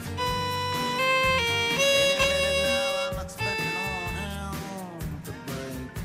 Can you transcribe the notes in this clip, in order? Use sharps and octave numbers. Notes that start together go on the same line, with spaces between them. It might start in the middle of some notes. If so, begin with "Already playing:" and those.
B4
C5
A#4
C#5
C#5
A4